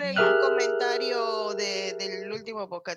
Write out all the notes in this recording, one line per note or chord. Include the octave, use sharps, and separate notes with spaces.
G4 G#4 A#4 E5 F6 F#6